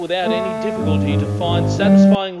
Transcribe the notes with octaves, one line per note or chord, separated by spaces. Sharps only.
A3
G2
G#2
G#1
G3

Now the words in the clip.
without any difficulty to find satisfying